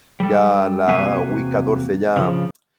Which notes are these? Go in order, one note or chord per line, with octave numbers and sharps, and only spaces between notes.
G3 A4
E2 C3 A#3 F#4 E5 G#5
C#3 F3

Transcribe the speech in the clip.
ya la Week 14 ya